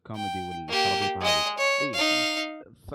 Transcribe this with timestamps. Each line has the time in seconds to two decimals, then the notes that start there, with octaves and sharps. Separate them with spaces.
0.16 G5
0.68 A#3 G4
1.21 G#3 D#5
1.58 C#5
1.93 D#4 F5